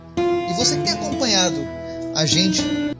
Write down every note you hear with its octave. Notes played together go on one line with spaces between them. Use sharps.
F4
D3
G#3
E4
D#4
D4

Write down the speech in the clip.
e você que tem acompanhado a gente